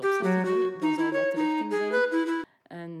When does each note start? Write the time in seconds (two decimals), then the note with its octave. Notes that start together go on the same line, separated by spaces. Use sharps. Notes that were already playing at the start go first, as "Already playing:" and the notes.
0.02 G4
0.24 F#3
0.45 F#4
0.82 D#4
0.98 E4
1.13 C#5
1.36 D#4
1.71 G#4
1.92 B4
2.12 E4
2.27 E4